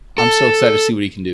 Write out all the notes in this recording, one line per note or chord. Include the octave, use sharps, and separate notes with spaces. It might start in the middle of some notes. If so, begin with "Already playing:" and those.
A4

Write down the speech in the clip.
I'm still excited to see what he can do.